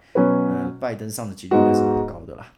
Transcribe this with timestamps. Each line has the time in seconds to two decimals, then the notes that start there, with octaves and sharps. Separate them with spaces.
0.15 B2 F#3 C#4 F#4 B4
1.51 G#2 G#3 B3 F#4